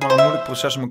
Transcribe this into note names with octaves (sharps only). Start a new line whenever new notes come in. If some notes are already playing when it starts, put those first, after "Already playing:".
G#4
C5
E5